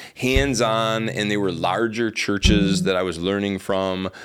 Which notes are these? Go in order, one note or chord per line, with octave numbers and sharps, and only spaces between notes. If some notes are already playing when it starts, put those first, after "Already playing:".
C3
E3 F#3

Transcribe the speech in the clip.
hands on, and they were larger churches that I was learning from.